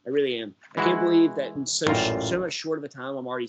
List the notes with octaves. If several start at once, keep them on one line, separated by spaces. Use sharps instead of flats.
E3 G#3 E4 F#4
A1 F#2 A#2 G3 F4 A#5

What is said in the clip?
I really am. I can't believe that in so sh- so much short of a time, I'm already